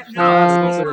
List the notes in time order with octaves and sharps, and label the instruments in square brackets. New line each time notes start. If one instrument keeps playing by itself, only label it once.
[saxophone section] F3